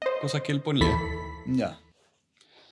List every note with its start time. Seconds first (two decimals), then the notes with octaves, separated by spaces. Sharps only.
0.02 C5 D#5
0.81 D#2 E3 A4 B5 B6